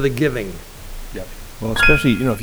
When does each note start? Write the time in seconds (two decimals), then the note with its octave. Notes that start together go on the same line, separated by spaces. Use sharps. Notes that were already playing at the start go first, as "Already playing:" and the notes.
1.76 G#6
1.79 F6
1.83 D#7